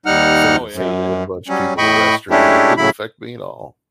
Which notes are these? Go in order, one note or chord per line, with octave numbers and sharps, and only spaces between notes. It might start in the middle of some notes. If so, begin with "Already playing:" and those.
D#2 G3 D#4 F#5 F6
F#2
F#3 G3 C#4
A2 D#5 G5 B5 C#6
G#3 A3 C#4 D4 E4 G4
A2 C#3 F#3 E4 B5